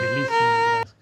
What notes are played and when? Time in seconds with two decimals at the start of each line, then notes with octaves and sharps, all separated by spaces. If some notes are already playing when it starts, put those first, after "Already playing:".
Already playing: C5
0.31 A#4